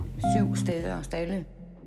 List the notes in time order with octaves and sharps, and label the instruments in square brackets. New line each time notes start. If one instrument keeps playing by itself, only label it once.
[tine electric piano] A#2 G3 C4 F5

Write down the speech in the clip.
syv steder og stalle.